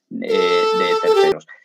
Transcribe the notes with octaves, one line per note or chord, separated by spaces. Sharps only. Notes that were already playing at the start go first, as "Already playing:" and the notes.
A#4
A4
A4
G4